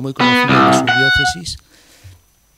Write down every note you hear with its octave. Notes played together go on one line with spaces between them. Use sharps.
B3
C2
F#5